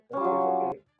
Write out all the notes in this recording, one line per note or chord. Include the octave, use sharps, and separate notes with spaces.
F#3 G3 C#4 F4